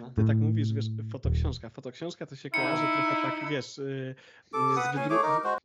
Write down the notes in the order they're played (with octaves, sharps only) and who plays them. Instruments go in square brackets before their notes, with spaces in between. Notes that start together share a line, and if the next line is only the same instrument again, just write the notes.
[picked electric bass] A2
D#1
[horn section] D#4 E4 [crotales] C#7
[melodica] A4 D6
B4 F#5 D#6
C#4 G#5
A3 G#4 C#5 D6
D#4 A#4 D6
G#3 F#4 C5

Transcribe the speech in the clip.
Ty tak mówisz, wiesz, fotoksiążka. Fotoksiążka to się kojarzy trochę tak, wiesz, yy, z wydru...